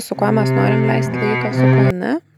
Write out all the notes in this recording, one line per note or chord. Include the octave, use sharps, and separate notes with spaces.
C3
B2
C3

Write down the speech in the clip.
su kuo mes norim leisti laiką, su kuo ne.